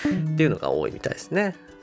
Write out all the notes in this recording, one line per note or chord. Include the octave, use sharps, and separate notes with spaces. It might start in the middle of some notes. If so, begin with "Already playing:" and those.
D4
F#3
D#3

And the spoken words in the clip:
ていうのが多いみたいですね。